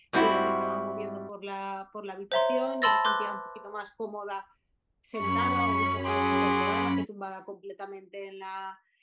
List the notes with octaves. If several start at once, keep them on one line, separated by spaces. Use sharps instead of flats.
G#2 G3 C4 E4 F#4
C5 C#5 E5 A#5 C6
A5 B5 C6 E6 A6 A#6
B4 C6 D6 F#6 G6
F#2 C#4 B5 C#6
F#4 G#4 C6 D6